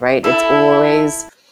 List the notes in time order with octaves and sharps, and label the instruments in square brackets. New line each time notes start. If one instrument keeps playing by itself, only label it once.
[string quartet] E4 [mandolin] A4